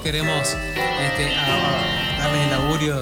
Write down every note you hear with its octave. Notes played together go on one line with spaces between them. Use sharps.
D#2 G3 C#5 E5 A6 B6 E7
F2 D4 F#4 B4 G5 A#6
C#4 D#4 C5 F5
C4 F7 G7
D1 F2 F4 F#4 C#5 F7
D4 D#6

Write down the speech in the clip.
queremos este, a- a darles el augurio